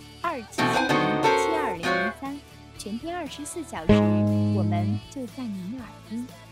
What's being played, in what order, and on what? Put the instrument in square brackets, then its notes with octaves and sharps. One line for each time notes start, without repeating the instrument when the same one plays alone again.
[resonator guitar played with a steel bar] B2 E3 A3 C4 E4 F#4
C4 B4 C5 F#5 G#5
D3 D#3 B3 D#4 F#4 C5
C#4 F#4 A4 A#4 C5
G#3 C4 F4 F#4 C5 C#5
[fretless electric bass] G#2 G#3